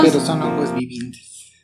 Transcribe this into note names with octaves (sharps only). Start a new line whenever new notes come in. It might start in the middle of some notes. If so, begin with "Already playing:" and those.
Already playing: C3 F3 A#3
C3
F3 A#3